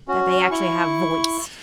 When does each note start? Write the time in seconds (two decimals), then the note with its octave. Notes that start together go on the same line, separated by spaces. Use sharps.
0.08 C#4 F#4
0.51 E4 C#6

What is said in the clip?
that they actually have voice.